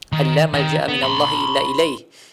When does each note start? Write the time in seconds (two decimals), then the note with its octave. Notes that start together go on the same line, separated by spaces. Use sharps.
0.12 D#3
0.54 D#3
0.88 B3
1.03 B5 C6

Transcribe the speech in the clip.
Alla malja'a min Allah illa ilaih.